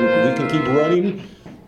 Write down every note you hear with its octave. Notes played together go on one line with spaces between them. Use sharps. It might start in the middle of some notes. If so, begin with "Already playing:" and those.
Already playing: E3 A#3 F4 C5
E5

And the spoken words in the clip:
We can keep running.